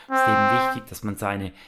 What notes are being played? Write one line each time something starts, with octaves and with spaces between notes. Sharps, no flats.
C4